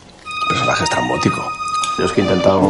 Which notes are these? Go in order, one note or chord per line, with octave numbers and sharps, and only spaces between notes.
D#6
A#5
D#6
D#6
D5